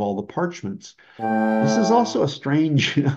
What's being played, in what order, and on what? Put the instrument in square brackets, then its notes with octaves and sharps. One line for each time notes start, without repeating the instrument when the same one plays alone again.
[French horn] A2 [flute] G5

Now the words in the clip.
all the parchments. This is also a strange